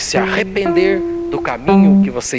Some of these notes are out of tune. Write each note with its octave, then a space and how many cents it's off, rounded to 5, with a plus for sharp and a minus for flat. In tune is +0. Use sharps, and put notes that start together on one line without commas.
F#3 +45
F4 -40
G3 +0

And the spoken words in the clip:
se arrepender do caminho que você